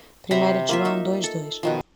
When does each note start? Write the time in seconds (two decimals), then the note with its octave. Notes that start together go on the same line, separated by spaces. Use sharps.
0.31 C3 A#5 B5
0.69 A#3 F4 E5
0.85 D#4 E5
1.24 A4
1.63 B2 D#3 F3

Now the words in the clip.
1 de João 2,2